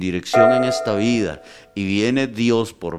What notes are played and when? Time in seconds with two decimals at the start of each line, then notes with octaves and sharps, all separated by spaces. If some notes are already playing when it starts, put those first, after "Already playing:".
0.34 A4 B4 E5 F#5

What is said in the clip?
dirección en esta vida. Y viene Dios por